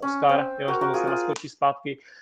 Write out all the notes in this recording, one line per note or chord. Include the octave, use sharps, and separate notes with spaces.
C#4
C4
F#4 A#4
F#4 A#4
F4 G#4
F4 G#4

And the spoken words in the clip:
Oscar, jo, že tam zase naskočí zpátky,